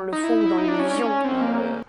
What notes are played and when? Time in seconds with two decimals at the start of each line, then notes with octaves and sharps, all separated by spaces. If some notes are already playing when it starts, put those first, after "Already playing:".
0.12 D#4
0.24 E4
0.41 E4
0.58 D#4
0.68 D4
0.79 C#4
0.90 C#4
1.24 C4
1.41 A#3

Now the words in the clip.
le faux ou dans l'illusion. Euh...